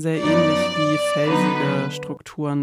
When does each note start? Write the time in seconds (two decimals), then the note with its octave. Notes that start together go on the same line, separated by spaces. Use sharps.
0.20 F#2 F3 B3 D#4 D5
1.28 D3 F#3 B3 D#4 B4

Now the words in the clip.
sehr ähnlich wie felsige Strukturen